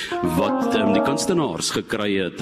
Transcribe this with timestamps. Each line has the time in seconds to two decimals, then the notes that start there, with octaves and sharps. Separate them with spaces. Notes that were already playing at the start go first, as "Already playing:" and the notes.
0.12 F4
0.25 D#4
0.37 C#4
0.49 C4
0.62 A#3
0.74 A3
0.87 A#3
0.94 C#4
0.99 D#4